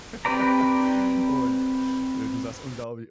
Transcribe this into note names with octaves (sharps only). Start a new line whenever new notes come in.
C4 G4 B4 D5 A#5